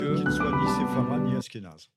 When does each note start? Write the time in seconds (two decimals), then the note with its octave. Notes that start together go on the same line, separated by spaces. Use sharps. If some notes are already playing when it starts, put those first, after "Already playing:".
Already playing: D3 A3 E6
0.09 F#3
0.26 B3 F#6
0.40 C3 D6
0.53 B5
0.62 G3 A5
0.80 B3
0.98 B2
1.16 G3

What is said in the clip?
que qui ne soit ni séphara ni askénaze.